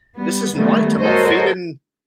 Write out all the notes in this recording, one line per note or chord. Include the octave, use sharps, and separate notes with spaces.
G3 B3
D#3 F#3 G3 A3 B3
F#4 A4 A#4 C5 C#5 D#5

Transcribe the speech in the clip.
this isn't right. I'm not feeling